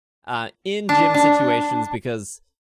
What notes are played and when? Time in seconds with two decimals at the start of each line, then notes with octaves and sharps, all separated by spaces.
0.89 D4
1.14 D4